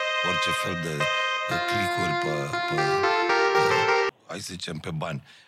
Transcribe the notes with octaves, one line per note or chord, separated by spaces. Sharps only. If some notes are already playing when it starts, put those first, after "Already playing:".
Already playing: C5 D#5
C5 D#5
F4
F4
G4
F4 A4
G4 A#4
G4 A#4
A4 C5
G4 A#4